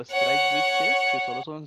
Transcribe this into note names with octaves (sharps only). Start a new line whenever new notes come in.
C#5 F#5